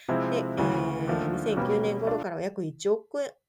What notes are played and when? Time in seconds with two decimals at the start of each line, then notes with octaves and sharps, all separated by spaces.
0.09 C3 F3 G#3 C4 E4
0.58 D2 C#3 E3
1.07 D#2 D3 F3 A3
1.57 B2 G3 A#3 C#4
2.07 D4 F4